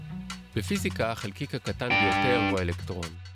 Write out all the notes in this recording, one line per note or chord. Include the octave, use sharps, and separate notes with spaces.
D4 G5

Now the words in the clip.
בפיזיקה החלקיק הקטן ביותר הוא האלקטרון,